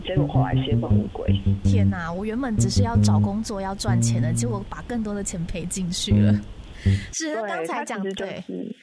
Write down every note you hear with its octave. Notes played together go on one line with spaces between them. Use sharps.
D3
C3
C3
A#2
G#2
G2
G2
G2
A#2
G2
G#2
A#2
G#2
G2